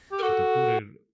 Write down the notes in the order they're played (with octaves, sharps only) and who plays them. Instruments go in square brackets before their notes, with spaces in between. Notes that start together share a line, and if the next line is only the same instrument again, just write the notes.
[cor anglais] G4
[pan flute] A#4
[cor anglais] F#4 [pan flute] A4